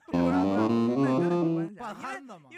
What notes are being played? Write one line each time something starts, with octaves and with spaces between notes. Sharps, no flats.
F2
F#2
G2
A2
A#2
B2
C#3
C3
F3
F3
E3